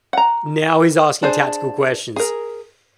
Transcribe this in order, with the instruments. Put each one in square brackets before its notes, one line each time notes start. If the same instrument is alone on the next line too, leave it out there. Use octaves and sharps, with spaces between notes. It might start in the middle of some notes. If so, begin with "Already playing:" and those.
[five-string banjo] F#5 A#5
D4 G#4 C5
G#4 A#4